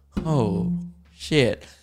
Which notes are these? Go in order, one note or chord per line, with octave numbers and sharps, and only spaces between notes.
F3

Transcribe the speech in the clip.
oh, shit.